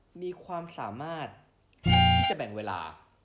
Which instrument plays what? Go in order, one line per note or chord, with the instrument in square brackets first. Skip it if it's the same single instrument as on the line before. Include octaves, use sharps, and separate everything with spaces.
[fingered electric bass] F2 A#2 F3 [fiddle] F5 G5